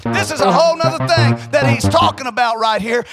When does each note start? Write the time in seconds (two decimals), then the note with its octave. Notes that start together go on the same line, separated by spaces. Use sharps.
0.06 A#2
0.17 G#2
0.39 G3
0.50 F3
0.84 C3
1.00 C3
1.17 A#2
1.62 C3
1.67 A#2
1.84 G2
2.01 G#2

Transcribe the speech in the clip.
This is a whole other thing that he's talking about right here.